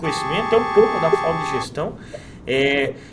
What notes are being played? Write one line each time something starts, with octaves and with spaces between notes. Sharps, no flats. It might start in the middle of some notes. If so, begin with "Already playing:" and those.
G4 G#4 A5 C#6